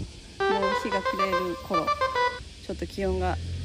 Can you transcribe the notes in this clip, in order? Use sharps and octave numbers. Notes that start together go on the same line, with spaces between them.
G4
A4
C5
B4
B4
C5
D5
C5
D5
D5
C5
B4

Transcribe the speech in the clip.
もう日が暮れる頃ちょっと気温が